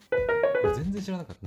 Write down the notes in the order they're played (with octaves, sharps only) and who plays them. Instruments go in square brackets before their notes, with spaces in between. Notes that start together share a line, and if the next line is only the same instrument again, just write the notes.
[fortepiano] B4
A#4
C#5
B4
G#4